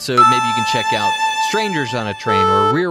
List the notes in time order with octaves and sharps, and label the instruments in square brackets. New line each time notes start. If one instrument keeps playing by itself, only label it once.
[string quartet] A5 [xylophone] E6
[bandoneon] A4